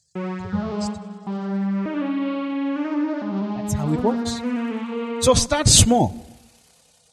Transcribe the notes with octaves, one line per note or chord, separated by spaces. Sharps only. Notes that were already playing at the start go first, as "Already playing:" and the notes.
F#3
G#3
A3
G#3
G3
D#4
D4
C#4
D4
D#4
D4
D#4
D4
G#3
G3
G#3
A#3
B3
A#3
A#3
B3
A#3
A3
A#3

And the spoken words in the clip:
to the next. That's how it works. So start small.